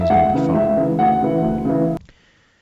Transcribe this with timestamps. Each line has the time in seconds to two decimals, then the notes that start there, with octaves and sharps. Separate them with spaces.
0.01 E5
0.10 C#2 F#5
0.33 C#3 E3
0.55 C#2 E5
0.77 C#3 E3
0.99 D2 F#5
1.21 C#3 E3
1.42 D2
1.65 C#3 E3